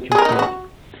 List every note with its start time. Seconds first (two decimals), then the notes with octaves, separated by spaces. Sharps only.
0.12 G#4
0.18 A#4
0.25 D#4
0.32 B3
0.39 F#4